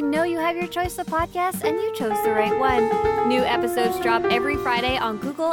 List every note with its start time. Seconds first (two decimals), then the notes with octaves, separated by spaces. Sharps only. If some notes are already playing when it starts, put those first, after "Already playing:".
Already playing: A#4
1.64 A4
2.11 G#4
2.24 A4
2.37 G#4
2.51 A4
2.64 G#4
2.78 A4
2.91 G#4
3.05 A4
3.18 G#4
3.53 F4
3.77 F#4
4.01 F4
4.24 G4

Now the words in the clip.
know you have your choice of podcasts and you chose the right one. New episodes drop every Friday on Google